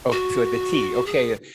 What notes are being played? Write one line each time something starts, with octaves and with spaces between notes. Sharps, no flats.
F#4
G#4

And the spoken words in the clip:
Oh, to the T. Okay.